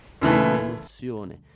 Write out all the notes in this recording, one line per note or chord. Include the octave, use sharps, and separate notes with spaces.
D#2 C#3 E3 A3